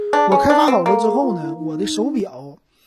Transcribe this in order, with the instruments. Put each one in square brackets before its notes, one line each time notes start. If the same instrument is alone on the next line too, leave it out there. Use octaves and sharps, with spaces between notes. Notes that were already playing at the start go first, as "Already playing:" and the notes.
Already playing: [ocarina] G#4
[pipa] D4
C#4
D4
C4
[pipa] A#3 [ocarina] A4
[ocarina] G#4
F4
E4
D#4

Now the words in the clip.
我开发好了之后呢，我的手表、